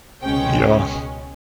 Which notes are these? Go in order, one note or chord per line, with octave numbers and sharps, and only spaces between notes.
C#2 B2 G#3 C#4 G5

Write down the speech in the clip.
jo